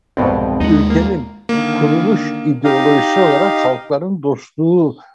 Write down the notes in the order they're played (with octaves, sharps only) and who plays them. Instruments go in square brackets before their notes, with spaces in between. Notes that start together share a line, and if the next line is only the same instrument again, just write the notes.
[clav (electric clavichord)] C2 F2 B2 [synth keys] G#2 B3 C4
[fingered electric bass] D#2 G#3 [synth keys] D#4 [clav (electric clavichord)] D#5 F#5
[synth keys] A#3
[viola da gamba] D3 D#3 [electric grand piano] A#3
[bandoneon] D#4 G4 D#5 F5